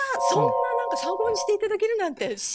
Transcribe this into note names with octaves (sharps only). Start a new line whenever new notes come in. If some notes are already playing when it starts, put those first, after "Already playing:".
C5 C#5 F5 F#5 A#5 C6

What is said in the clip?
そんななんか参考にしていただけるなんて。